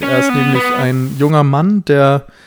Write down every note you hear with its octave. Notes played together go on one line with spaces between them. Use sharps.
C#4
B3
B3